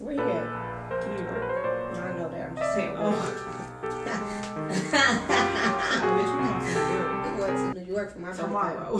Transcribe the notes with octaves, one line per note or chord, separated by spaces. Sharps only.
A#2 A4 B4
A#1
A#1 A#4 C5
F#3
A#4
B4
C5
C#5
A#2 C5 D5
C2
C2
D#5
D5 E5
G3
G#4
B2 G4 A4
B1
B1 G4 A4
G#3
D#3
F#2
F#2 F4 G4
F#3
A#2 F#4 G#4
C2
C2 G4 A4
G3
C3 G#4 A#4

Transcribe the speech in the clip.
Where he at? New York. No, I know that. I'm just saying. Oh. Alright, bitch, we going to New York. we went to New York for my Tomorrow.